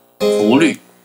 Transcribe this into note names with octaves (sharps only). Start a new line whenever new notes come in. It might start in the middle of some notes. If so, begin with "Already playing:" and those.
G#3 C4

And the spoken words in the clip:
扶绿。